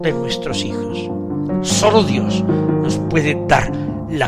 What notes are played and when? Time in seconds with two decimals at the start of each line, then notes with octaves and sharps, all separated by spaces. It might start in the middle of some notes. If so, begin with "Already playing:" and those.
Already playing: F3
0.11 A#3
0.30 F3
0.51 G2
0.70 A#3
0.90 F3
1.09 G2
1.30 D3
1.49 F#3
1.70 G#1
1.89 F#3
2.10 G#2
2.28 F#3
2.49 D#3
2.69 D#3
2.88 G#1
3.08 F3
3.28 F3
3.48 F3
3.68 D3
3.88 D2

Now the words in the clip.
de nuestros hijos. Sólo Dios nos puede dar la